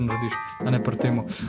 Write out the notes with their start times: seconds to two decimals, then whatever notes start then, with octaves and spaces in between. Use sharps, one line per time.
0.10 G#5 C6 C#6 A6 C7 D7
0.31 A5 D6 D#6 G6 A#6 B6
0.60 G#2 F3 A3 A#3
0.98 A#3 C#4 D#4 F#4
1.12 F2